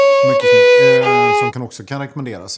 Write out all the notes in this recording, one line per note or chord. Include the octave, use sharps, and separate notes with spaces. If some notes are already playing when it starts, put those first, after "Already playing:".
Already playing: C#5
B4
G#4